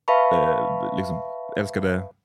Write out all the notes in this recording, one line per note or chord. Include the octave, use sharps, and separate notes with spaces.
B4 E5 F5 A5 B5 C#6